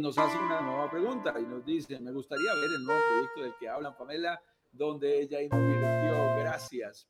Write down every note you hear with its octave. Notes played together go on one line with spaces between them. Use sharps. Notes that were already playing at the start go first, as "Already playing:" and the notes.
D4 E4 A5 B5 C6 D6
F6
A#4
A#2 C#4 C5
E5
E5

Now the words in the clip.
nos hace una nueva pregunta y nos dice, me gustaría ver el nuevo proyecto del que hablan Pamela, donde ella invirtió. Gracias,